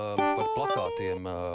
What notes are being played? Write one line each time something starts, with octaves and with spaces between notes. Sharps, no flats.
D4 G4
A4
G4
D5
C5
A#4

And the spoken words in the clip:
par plakātiem